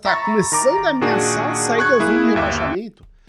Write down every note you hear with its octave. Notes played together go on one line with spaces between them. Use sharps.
E5 A#5 B5 C#6 A6
D#3 A#5 D6
A#2 D#3 D4 F#4 G#4
C#6 F#6 G#6
A#3 E4 G#4
G1 D#2 E5 D6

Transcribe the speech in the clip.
tá começando a ameaçar sair da zona de rebaixamento.